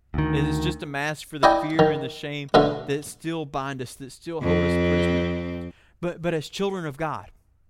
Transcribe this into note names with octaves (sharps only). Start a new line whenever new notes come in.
D2 D#3
E4 D5 D#5 G5 G#5
D#3
B2 D3 A3
F2 C4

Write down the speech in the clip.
It is just a mask for the fear and the shame that still bind us, that still hold us prisoner. But, but as children of God,